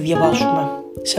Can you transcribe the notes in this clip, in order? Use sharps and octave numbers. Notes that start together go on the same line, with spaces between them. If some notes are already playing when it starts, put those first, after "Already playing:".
G#4
F4
B3
C#4